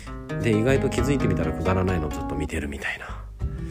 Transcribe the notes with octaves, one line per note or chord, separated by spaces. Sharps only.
C3
D#3
C4
G#3
C3
D#3
F#3
A#3
F#4
C#4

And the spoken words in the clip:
で意外と気づいてみたらくだらないのずっと見てるみたいな。